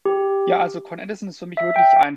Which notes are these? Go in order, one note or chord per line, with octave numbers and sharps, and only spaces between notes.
G4
E5
G5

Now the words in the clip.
Ja, also Con Edison ist für mich wirklich ein